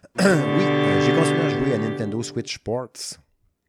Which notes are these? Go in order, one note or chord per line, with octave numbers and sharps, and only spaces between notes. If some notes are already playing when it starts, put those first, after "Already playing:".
B2 D3 G4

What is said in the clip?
oui, euh, j'ai continué à jouer à Nintendo Switch Sports.